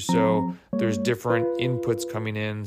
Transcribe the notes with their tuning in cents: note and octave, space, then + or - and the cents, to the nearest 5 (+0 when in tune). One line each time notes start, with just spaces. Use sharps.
F3 +35 C4 +0 A#5 -10
G3 +45 A#3 -20 C#5 +5
F4 -20 B4 +0